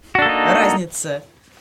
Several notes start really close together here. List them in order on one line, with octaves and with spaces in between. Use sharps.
F#4 D4 A4 A#3 D#4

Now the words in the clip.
разница